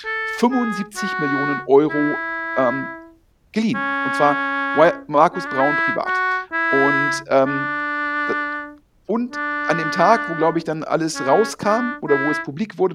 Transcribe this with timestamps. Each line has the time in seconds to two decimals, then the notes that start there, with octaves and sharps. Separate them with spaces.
0.05 A4
0.51 G#4
0.97 F#4
1.90 E4
3.75 C#4
5.33 C#4
5.47 D4
5.61 E4
6.06 F#4
6.53 E4
7.46 D4
9.31 D4
11.15 C#4
11.62 D4
12.08 E4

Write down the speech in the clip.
75 Millionen Euro ähm, geliehen. Und zwar Markus Braun privat. Und, ähm, und an dem Tag, wo, glaube ich, dann alles rauskam oder wo es publik wurde,